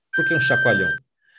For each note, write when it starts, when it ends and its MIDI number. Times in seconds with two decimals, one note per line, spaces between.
0.14 0.94 91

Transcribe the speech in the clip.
Por que um chacoalhão?